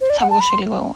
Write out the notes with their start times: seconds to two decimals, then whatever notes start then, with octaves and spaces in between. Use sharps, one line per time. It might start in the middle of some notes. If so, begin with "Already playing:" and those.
0.01 C5
0.10 D5
0.20 F#5
0.30 A5
0.40 B5
0.50 C6